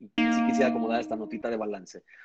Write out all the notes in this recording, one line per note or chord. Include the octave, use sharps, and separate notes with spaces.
A#3 D#4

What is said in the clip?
y sí quisiera acomodar esta notita de balance,